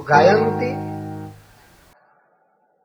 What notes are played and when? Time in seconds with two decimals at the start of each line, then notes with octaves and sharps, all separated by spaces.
0.13 G#2 D#3 F#4 A#4 G5